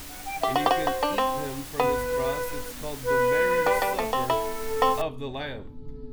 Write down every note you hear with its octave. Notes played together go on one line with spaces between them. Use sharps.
F#5
G5
G4 E5
F#4 C5
G4
F#4
F#4
D4
C4
B3 B4
B4
G3
G3
A3
C4
E4 A4
C4